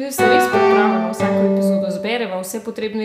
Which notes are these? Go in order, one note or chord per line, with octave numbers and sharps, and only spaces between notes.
B3 F#4
A3 G4
G3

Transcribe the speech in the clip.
dve se res pripravljamo na vsako epizodo, zbereva vse potrebne